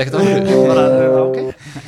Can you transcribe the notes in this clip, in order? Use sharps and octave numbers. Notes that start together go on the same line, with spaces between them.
G3
C3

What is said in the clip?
ekkert á hverju. Bara, uh, ok.